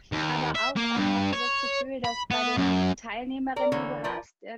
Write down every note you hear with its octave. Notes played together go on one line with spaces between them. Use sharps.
D#2
E5
A#3
G2
C#5
B5
B3
F#2
A#4 D5
D3 E3 A#3 C#5
F3 A#4 B4 D5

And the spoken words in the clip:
Aber auch ähm, hast du das Gefühl, dass bei den Teilnehmerinnen, die du hast, äh,